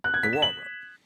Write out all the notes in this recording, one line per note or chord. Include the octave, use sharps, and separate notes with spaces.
F#6
G#6
B6
E7
F#7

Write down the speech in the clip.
the War Room.